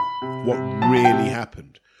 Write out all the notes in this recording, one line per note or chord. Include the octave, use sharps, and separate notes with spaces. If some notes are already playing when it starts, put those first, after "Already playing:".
Already playing: B5
C3
C3
F#3 A5
A5
G5
C3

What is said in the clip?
what really happened.